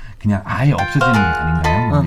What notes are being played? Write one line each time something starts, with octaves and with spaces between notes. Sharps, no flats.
F4 G5
F#4 C5 F5
F4 G#4 A#4 F#5
F4 A4 D#5 B5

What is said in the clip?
그냥 아예 없어지는 게 아닌가요? 뭐 아하.